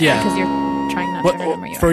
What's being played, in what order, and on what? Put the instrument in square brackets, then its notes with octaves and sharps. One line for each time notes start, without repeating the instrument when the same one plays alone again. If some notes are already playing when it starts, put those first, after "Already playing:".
[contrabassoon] C#2 [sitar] F#2 B3 C#4 [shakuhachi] A#5